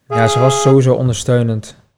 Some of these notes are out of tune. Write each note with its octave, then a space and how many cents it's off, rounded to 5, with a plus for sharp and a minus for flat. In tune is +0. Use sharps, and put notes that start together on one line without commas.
G#4 +0 F5 -45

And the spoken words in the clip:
ja, ze was sowieso ondersteunend